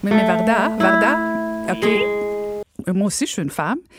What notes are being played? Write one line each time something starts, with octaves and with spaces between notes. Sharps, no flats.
A3
E4
G#3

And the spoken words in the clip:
Mais, mais Varda, Varda, OK. Moi aussi, je suis une femme.